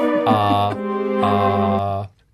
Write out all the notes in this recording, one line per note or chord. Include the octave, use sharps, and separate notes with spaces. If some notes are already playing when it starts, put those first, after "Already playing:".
Already playing: B3 D#4 B4 D5
G#3 C4 G4 C5